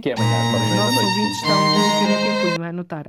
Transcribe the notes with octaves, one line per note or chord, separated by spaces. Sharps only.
A#2 A#5
D#3 C6
G#3 A#5
C5